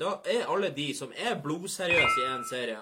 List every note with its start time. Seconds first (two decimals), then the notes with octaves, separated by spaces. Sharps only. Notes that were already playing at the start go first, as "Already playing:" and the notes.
1.90 D#7
1.94 D7
1.97 C7
2.01 F7
2.05 E6